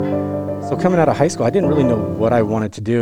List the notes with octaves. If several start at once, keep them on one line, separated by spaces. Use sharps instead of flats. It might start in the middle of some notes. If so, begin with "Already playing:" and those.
Already playing: G2 D3 C5
D5
D5
D5
F5
G2 E3
F2 C3 E3 D5
D5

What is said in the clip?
So coming out of high school, I didn't really know what I wanted to do,